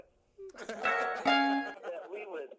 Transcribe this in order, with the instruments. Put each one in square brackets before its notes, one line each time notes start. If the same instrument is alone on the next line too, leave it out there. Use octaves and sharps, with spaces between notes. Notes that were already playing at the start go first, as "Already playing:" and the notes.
[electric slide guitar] A#4 C#5 E5 [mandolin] F#5
[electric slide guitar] C#4 [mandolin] E5 F5 G#5